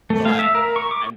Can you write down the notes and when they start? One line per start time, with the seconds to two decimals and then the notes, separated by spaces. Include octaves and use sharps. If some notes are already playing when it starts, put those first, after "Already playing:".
0.10 A3
0.25 F5
0.39 E5
0.55 A#4
0.76 C#6
0.91 D6